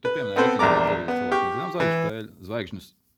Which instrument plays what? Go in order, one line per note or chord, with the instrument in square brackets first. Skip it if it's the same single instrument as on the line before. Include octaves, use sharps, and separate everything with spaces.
[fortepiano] B4
B3 C4 A4 B4 C5
A#1 E2 G3 A#5 D6
B3
G4 C#6
E3